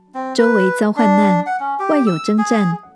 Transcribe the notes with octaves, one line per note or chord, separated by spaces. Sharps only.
C4
B4
D4
F#5
C#4
G4
E6
G#4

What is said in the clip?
周围遭患难，外有征战，